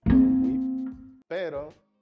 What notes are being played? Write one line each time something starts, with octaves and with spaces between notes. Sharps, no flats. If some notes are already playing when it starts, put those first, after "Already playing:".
A#3 C4